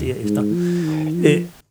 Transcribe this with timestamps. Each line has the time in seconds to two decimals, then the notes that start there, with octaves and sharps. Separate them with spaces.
0.23 G#2
0.53 F3
0.84 D#3
1.14 F3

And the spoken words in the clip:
derefter. Øh,